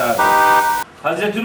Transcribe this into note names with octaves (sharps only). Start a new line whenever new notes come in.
D#4 G4 B4